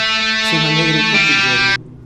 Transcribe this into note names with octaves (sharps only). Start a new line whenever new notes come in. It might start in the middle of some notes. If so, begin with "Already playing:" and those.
Already playing: A3
G3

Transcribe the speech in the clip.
sono allegre tutto il giorno,